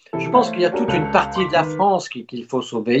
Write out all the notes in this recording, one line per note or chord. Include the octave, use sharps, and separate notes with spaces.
C3 E3 E4 A4
A3 C5 C#5 F5
C#4 D4 F#4 G4 A4 A#4
C#2 A4 C#5 F#6 F7
C6 D6 B6
D#3 B4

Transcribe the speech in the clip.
je pense qu'il y a toute une partie de la France qu'il faut sauver.